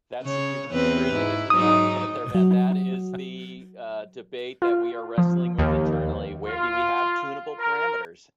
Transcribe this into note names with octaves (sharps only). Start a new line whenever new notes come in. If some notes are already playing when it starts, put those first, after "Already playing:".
C#3 C#5
E2 C4 B4
G#2 E4
G#2 F#3 D#4 D#6
F#3
F4
F3
D#2
F4
A#4